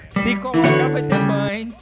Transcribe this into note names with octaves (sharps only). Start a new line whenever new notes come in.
G3
E3
D3 B3 F#4 C#5
C#3 G3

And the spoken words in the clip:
Se colocar, vai ter ban, hein?